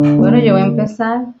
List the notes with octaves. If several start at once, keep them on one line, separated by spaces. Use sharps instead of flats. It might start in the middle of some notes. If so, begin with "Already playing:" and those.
Already playing: D3 D4
A#3